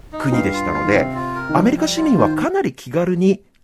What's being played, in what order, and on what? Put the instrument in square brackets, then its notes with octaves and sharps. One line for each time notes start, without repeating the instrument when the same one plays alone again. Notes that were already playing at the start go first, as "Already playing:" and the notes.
[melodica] D#4
[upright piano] G2 [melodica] F5
[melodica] F4
F5
[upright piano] D#3
[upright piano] C3 [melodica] C4
[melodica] F4
A#4
[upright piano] D#3
[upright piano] F3 [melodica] G3
[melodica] G3
F4
[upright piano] D#3 [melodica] C5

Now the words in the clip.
国でしたので、アメリカ市民はかなり気軽に